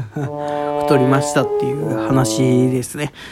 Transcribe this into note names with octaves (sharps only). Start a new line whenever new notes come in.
D3
G#4
A2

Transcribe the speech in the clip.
太りましたっていう話ですね。